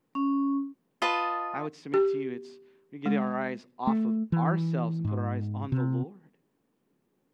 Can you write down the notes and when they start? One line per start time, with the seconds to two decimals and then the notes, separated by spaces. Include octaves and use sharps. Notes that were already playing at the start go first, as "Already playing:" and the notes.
0.15 C#4
1.02 F4 B4 D#5 A5
1.94 G4
3.06 G#3
3.87 A3
4.32 E3
5.05 G#2
5.72 C3